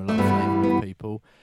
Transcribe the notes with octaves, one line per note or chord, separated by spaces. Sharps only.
A3
G2 E3 G3 B3
B3